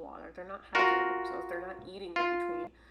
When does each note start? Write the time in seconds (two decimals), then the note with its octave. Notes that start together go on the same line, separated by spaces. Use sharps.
0.75 F4 F#4 A#4
2.16 F4